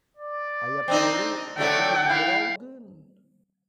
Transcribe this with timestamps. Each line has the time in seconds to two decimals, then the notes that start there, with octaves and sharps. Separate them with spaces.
0.17 D5
0.88 C4 D4 D#4
1.58 D3 F#3 A3 A4 G5
2.10 E4 F5